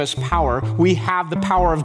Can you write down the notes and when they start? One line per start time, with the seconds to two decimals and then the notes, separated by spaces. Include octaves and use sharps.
0.17 C3
0.32 C#2
0.62 A2
1.36 G3
1.57 F#1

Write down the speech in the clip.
us power. We have the power of